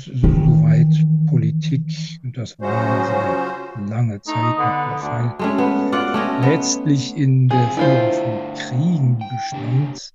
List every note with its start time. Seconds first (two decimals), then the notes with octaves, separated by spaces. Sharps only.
0.23 D#3 E3
2.62 C#3 F3 F#3 C#4 F#4 C5
4.28 A3 D#4
4.42 D#5
4.58 D3 B3
5.02 D2 D4
5.39 G#3 A3 C#4
5.58 B3
5.92 F4 D5 F#5
6.14 A3 C#4 D#5
6.43 B3
7.51 C3 F3 F4 G#4
7.77 A3 D4 E4 F4 G4 C5
9.21 G5
9.52 C#3 D4 G4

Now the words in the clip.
soweit Politik, und das war sehr lange Zeit noch der Fall, letztlich in der Führung von Kriegen bestand,